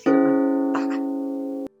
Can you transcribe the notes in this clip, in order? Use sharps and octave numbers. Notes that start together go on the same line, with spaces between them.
C#4 E4 G#4 C5